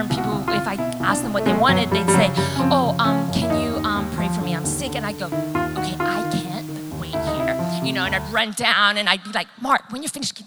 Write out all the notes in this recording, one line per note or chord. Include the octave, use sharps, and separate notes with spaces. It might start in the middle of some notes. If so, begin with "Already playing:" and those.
Already playing: B2
C2
F#4
C2
F4
C2
B2 E4
C2
D4
C2
A3
B2 G#3
A3
F#2 F#3
F3 G3
G3
C#3 F#3
F#2 G3
C#4
F3 C4
C#3
F3 C#4
F#2
E4
D#2 D#4
D#2
D#2
F3
D3
D#2
D3
D3
D#3 E4
D#2 F4
D#3 F#4
D#3 F4
D#3
D#3
D#3
D#2
D2 E4
D#4
C3 E4
F3
C3
D2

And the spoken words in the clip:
And people, if I asked them what they wanted, they'd say, Oh, um, can you um, pray for me? I'm sick. And I'd go, okay, I can't, but wait here. You know, and I'd run down and I'd be like, Mark, when you're finished, can